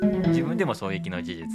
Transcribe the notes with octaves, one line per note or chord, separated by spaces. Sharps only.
G#3
F#3
E3